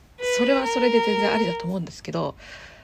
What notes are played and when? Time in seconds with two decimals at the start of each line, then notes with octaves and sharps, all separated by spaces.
0.21 B4
0.65 A#4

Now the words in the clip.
それはそれで全然ありだと思うんですけど、